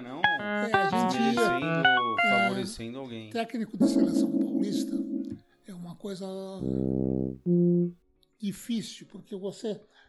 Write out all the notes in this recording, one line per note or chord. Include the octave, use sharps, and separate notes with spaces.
G#5
G#3
G4
F#3
G4
F4
E3
F#5
C#6
F5
G#3 A#3 C4 C#4 D#4 E4
C2
F3